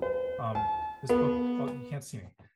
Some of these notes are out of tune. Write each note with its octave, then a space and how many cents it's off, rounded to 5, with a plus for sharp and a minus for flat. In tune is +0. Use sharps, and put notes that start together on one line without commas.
C5 -45
A5 -40
B3 -10